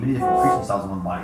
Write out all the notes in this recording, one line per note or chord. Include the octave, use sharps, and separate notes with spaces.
E3 A3 C4 F#4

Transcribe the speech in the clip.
many different preaching styles of one body.